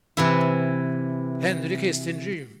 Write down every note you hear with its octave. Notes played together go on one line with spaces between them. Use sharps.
C3 E3 E4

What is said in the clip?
Henry Kissinger